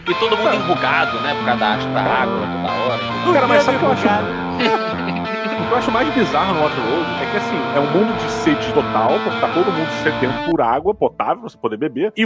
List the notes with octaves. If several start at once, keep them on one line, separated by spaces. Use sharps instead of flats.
A#4
A3 C5
A#4
C3 C5
D#5
A3 D#5
F5
A#2 D#5
A4
A3
C3
G3
F2
A#2 C5
D5
A#2
C5
G3 A#4
G2
F3
F2
A3
F2
A3
A#2
A3 A4
F4
C3
D#4
D#3 D#4
D4
C4
D4
F2
C3 A#3
C3
A3
A2
A3
A2
A2 A3
A#3
A2
C4
A#2 D4
A#2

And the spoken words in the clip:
E todo mundo enrugado, né? Por causa da, da água, toda hora enrugado. Cara, mas sabe o que eu acho, o que eu acho mais bizarro no Waterworld é que, assim, é um mundo de sede total, porque tá todo mundo sedento por água potável pra você poder beber, e